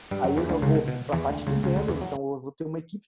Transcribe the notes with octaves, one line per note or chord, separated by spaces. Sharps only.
G2 G3
F#2 F#3
E2 E3
D2 D3
C#2 C#3
B2
B2
E2 E3
D2 D3
C#2 C#3
C#2 C#3
D2 D3
E2 E3
F#3